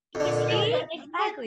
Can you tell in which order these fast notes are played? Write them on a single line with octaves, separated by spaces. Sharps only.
F2 D3 A#2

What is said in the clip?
Yeah, yeah, exactly.